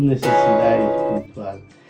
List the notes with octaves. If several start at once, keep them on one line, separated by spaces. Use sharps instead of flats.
C#3 E3 C#4 D#4 F4 B4